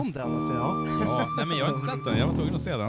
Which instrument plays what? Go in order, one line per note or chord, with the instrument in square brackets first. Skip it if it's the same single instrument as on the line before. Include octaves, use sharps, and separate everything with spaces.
[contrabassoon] D#2 [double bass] D#3 [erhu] D6
[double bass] D3
[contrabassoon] D#1 [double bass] D#2 B2